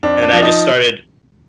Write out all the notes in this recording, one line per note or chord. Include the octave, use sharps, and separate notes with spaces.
F2 D4
D4
F3
D#4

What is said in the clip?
and then I just started